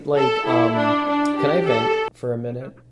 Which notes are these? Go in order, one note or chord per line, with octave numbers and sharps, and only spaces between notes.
A4
E4
D4
D4
G4
A4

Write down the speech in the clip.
Like, um, can I vent for a minute?